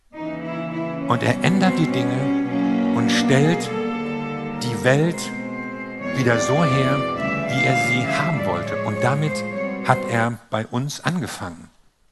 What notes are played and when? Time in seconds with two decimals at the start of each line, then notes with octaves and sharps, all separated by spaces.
0.12 D#2 C#3 E3 D#4
0.43 E4
0.71 E4
1.01 C#4
1.31 B2 G3 B3
1.60 C4
1.90 C#4
2.19 C#4
2.48 B2 F#3 A#3 C#4
3.08 D4
3.37 G#4
3.67 D#2 D3 G3 A#3 A4
4.55 A#4
4.84 B2 G#3 C4
5.14 C5
6.01 E2 B2 G#3 C4 C#5
6.31 D5
7.19 D2 C#3 E3 G3 E5
7.49 F5
8.07 E5
8.36 A2 F3 G#3 D5
8.66 C#5
8.96 C#5
9.26 C5
9.54 B2 G3 C4 C#5
9.83 C5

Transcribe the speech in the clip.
Und er ändert die Dinge und stellt die Welt wieder so her, wie er sie haben wollte. Und damit hat er bei uns angefangen.